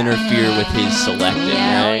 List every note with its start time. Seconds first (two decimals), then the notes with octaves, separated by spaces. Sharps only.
0.12 A3
0.28 G#3
0.44 F#3
0.75 B3
0.85 A3
0.95 B3
1.21 C#4
1.36 C#4
1.52 B3